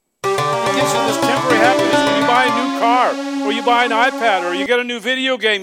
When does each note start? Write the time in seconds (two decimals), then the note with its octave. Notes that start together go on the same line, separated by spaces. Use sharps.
0.24 G3 G4
0.38 D3
0.53 A#3
0.66 G3 C#4
0.81 D3
0.95 A#3
1.08 C#4 E4
1.22 C#4
1.36 D3
1.50 G3 D4
1.64 G3
1.79 G3
1.93 C#4 D4
2.07 E3
2.21 D4
2.35 D4
2.48 F4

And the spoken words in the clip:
It gives you this temporary happiness when you buy a new car or you buy an iPad or you get a new video game.